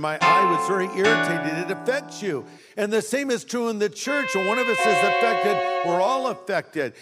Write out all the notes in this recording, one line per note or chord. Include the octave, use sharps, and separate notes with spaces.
F#3 C4 F4 A4 C5
E3 D4 F#4 C#5 D5
C5
F#4 C#5 F5